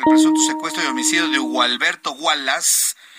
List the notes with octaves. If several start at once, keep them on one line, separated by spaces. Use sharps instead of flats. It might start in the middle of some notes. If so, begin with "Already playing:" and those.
D#4 A#5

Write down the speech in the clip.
el presunto secuestro y homicidio de Hugo Alberto Wallace,